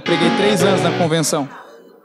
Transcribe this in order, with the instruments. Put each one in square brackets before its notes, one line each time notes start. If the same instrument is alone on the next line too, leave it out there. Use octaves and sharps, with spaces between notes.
[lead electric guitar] D3 G#4 [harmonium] C#4 [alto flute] F4
[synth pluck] F#3 A#3 C5 [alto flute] A3
[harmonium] C4 E5 [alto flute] C#5
[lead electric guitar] B1 [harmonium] B2 D3 [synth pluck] F4 G#4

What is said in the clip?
Preguei três anos na convenção.